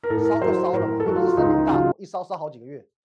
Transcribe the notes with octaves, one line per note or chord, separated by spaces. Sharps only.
A#4
A2 A4
A#4
F#3 C5
A2 A#4
A4
F#3 F#4
F4
F4
C#2 D#4
C#3 F#3 F4